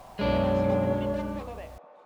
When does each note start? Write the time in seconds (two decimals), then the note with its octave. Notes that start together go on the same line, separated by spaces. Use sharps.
0.19 B1 F#2 G#3 D4 C#5